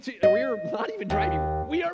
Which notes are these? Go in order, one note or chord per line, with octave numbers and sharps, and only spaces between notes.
D#5
D#2